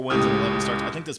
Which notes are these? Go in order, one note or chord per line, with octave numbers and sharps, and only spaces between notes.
C#2 A2 G4 D#6 F6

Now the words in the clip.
wins and 11 starts. I think this